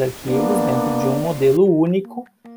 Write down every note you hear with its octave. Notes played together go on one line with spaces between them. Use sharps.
A#3 B3 D4 D5